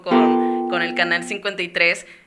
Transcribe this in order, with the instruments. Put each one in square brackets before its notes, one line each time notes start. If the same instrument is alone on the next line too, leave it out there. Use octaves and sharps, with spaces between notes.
[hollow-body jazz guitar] B3 F4 G4 A4 A#4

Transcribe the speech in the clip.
con, con el canal 53?